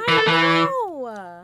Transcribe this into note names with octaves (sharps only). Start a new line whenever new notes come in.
E3
A4
E3